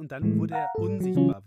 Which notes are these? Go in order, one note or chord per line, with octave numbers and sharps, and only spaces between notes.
A2 E3 G#3 A3
F5 F#5 A#5
G#2 A4
F#3 F#4
C#3 E3 F#3 C#4 F4